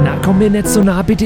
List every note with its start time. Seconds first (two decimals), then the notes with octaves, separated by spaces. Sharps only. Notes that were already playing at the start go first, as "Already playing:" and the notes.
Already playing: F#2 D3 G3 B3 C5
0.64 E3 B3